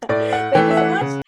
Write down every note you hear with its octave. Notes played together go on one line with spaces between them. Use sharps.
A2 D5
F#5
E3 A3 G5
E5
F#5
C#3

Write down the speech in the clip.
Thank you so much.